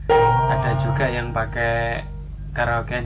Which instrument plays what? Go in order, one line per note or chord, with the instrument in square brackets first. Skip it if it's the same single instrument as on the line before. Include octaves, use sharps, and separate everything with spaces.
[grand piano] A#4 G5 A#5